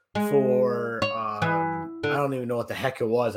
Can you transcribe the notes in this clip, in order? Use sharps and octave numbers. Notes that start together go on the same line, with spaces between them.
G#3
C#5
E3
D3